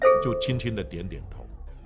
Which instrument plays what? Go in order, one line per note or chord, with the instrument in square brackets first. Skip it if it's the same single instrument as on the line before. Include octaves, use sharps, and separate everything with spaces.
[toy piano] G#4 A4 C5 E5